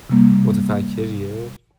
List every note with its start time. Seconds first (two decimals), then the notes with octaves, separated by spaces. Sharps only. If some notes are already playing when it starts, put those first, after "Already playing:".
0.10 C3 G3 A#3